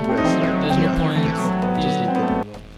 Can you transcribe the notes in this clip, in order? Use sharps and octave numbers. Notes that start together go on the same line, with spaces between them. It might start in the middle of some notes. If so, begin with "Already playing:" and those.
Already playing: G3 A3
C4
D#4
E3 C4
F#3
E3
F#3
F#3 C4
E3
E3 A3
F#3
B3
C4
B3
A3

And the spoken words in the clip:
progress, like There's no are- point. There's no point. Just leave them alone.